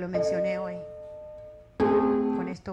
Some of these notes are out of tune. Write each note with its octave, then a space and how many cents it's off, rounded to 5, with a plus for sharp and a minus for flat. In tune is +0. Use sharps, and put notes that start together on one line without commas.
A4 +0 D#5 -40
A3 +0 C4 -25 G#4 -30